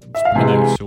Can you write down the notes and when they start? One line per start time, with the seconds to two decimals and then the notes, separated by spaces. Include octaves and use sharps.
0.15 E5
0.25 F5
0.35 C3 E3 G#3 G#5